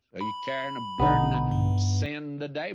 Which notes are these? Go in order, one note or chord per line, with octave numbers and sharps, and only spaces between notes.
B5
A#1 B2 D3 B3 D#4
G2